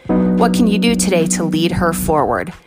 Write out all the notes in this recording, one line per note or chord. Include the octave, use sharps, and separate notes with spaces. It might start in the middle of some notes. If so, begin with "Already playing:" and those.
F#3 B3 D4 D#4